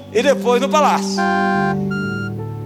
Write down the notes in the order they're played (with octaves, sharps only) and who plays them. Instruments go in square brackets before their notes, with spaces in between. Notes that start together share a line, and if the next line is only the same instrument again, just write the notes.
[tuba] G3
[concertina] F4 G5
F6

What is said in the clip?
e depois no palácio.